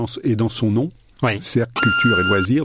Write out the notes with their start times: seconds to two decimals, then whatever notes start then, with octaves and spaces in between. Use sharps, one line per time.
1.76 F6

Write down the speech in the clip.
est dans son nom. Oui. Cercle Culture et Loisirs.